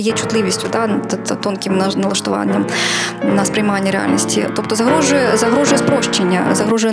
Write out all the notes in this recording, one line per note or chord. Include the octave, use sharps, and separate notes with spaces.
A#1 G#2 D#3 A4
A#4
A4
A#2 F#3 A3 C#4
G#2 D#3 G#3 C#4 E4
A#2 F3 G#3 B4
C#5
F2 C3 D#3 G3 C5
A2 F3 A3 D4
F#2 D3 F#3 B4
B4
A4
A#4
C#2 C#3 F3 A#3 D4
G#2 D#3 F#3 B3 D#4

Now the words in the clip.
є чутливістю, да, тонким налаштуванням на сприймання реальності. Тобто загрожує загрожує спрощення, загрожує